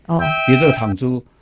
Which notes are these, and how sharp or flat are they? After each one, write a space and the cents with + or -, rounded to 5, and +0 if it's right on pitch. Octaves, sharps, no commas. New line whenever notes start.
E5 -25 G5 +0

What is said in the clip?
哦，比如这个场租，